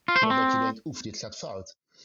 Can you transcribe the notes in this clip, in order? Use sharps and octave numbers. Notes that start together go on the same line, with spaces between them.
F4
C5
A3
C4